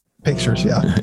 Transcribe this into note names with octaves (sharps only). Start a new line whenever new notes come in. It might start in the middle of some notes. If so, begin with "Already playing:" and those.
B1 C3 D#3 F3 F#3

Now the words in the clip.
Pictures, yeah.